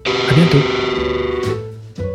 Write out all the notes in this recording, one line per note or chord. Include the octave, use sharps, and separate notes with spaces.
F#4 G4 B4